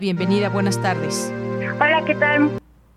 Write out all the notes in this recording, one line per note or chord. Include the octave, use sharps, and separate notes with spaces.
A#2 G3 A#4
A#2 G3 C5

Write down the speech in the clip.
Bienvenida, buenas tardes. Hola, ¿qué tal?